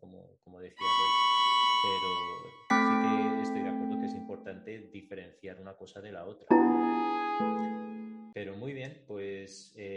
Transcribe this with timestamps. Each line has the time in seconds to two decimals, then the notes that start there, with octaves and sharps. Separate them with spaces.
0.80 B5 C#6
2.70 A3 C4 G5 B6
6.51 B3 D4 E4 F4 G#4 A5 A#5
7.40 A3 B4